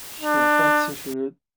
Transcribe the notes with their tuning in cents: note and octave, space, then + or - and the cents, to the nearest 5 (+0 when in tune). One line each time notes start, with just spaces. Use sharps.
D4 +25